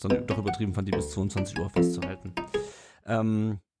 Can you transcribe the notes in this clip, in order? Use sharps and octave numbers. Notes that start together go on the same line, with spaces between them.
B2
C#4
F#5
D2
D4
G#5
F2
C#4
D#4
G#4